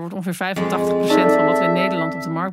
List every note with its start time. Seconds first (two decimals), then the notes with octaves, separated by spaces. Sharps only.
0.56 F2 G#3
1.10 D#4 G#4 A4 D5 E5 A5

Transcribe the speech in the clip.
wordt ongeveer 85% van wat we in Nederland op de markt